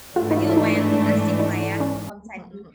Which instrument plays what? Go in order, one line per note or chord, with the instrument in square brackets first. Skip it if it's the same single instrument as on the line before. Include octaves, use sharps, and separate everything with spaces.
[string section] G#2 E3 A3 D4 [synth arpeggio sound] F4
[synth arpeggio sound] D#4
E4
E4
D#4
D#4
C#4